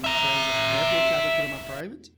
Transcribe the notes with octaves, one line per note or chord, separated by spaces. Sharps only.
E5 A#5